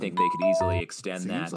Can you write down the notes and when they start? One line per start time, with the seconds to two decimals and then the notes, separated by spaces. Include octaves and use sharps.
0.17 B5
0.42 E5
0.61 F#2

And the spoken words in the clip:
think they could easily extend Seems that.